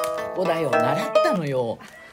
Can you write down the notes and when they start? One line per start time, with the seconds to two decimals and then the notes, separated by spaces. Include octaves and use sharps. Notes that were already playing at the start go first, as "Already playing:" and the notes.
Already playing: E3 D#5
0.18 A3
0.45 E3
0.73 D#3 E5
1.02 A3
1.15 D#5